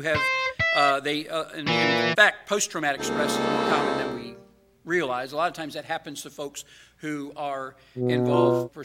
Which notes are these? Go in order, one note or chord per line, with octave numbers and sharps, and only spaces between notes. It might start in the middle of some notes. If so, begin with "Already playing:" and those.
C5
E5
A#2 E3
C#2 G3 A#3 C4 D#4 A4
B2
F4 A#5 C6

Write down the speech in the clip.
have, uh, they, uh, in, in fact, post traumatic stress is more common than we realize. A lot of times that happens to folks who are involved, per